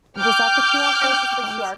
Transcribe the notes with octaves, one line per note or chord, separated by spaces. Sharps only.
G5 D6 F6 G6